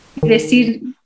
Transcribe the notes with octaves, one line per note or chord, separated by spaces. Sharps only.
D#3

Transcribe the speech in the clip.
y decir,